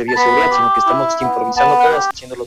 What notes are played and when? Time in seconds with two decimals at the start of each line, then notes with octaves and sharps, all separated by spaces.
0.08 A5
0.16 B3 B5
0.51 G4
0.86 E4
1.21 B3
1.56 B3 A5
1.80 F#5
1.92 G4